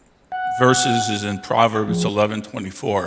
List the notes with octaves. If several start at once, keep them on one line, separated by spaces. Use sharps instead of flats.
F#5
F3 G#3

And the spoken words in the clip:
verses is in Proverbs 11:24.